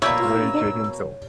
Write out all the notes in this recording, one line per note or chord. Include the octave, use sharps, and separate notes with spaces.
B2 A#3 E4 G4 C#5 E6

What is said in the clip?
我会决定走。